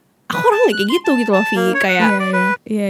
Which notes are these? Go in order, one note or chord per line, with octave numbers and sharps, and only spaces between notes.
B4
A5
F#6
C6
A5
A5
A#3
C#5
F#5
B4
D5
B4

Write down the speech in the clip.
Aku orang gak kayak gitu gitu loh Vi kayak Iya, iya, iya.